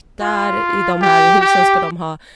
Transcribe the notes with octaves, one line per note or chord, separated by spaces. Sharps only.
F4
G4
G4